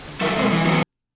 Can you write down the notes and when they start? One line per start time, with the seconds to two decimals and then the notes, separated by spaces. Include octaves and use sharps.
0.21 F#3 A4 A#4 E5
0.36 B2 G#3 C4
0.51 E3
0.65 F#3 B3 C#4